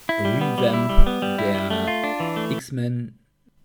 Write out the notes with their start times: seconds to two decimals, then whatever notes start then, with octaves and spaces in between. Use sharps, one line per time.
0.09 E4
0.25 G3
0.41 B3
0.58 G3
0.73 E4
0.89 G3
1.07 B3
1.22 G3
1.38 E4
1.55 G3
1.70 A3
1.88 F4
2.04 D4
2.20 E3
2.36 A3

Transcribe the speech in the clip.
Revamp der X-Men